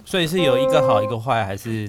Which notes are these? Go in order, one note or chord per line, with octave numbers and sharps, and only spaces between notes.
C4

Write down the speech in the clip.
所以是有一个好，一个坏，还是？